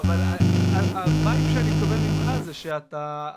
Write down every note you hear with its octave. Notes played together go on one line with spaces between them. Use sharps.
F#2
G2 B2 F3
G1 D#3